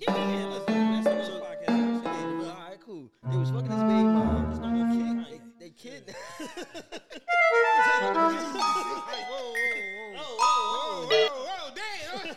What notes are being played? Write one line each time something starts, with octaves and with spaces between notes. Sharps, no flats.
G3
A3
D5
A#3
E3
C3
A3
D#2
A#3
F5
E5
A#4
A5
B4
G3
E4
G#5 A#5 D#6
F#5
A#6 C7
A#5 B5 D#6
A4 D#5 F#5